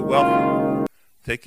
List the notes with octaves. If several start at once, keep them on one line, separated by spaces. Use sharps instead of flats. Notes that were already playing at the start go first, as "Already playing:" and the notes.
Already playing: F#1 F#2 D#3 G#3
F4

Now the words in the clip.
wealthy, take